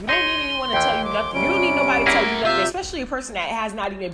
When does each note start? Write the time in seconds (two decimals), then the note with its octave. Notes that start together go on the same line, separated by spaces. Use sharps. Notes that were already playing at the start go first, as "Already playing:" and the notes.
0.09 D#4 G#4 C#5 C6 D#7
0.73 D#2 E3 G5
1.04 D6
1.34 C3 G3 C#4 D7
2.06 A#3 E4 G#4 A#4 F#5
2.45 C3 F4 E5 G6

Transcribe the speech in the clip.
You don't need anyone to tell you nothing. You don't need nobody to tell you nothing, especially a person that has not even